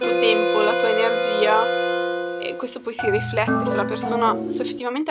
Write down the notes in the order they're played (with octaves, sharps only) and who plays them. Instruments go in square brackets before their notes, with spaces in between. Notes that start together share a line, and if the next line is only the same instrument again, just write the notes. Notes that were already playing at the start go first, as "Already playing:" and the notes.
[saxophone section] F3 F4 B4
[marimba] F2 A#2 G#3 [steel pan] F#5
[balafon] G3 C4 C#6 [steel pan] A3 [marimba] D6
[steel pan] B4 D5
[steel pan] A3 A#3 [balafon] F#5
[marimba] E4 F#4 C#5
D4 F4